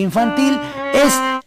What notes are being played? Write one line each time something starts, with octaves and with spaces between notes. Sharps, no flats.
D4
C#4
C4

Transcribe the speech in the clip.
infantil es